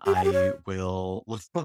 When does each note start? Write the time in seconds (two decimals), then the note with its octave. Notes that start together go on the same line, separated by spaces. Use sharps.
0.06 G4
0.15 G#5
0.24 G4
0.33 C#5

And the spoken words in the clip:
I will